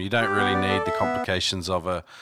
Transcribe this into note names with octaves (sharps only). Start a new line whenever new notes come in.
G4
B3
D5
A4
E5
B3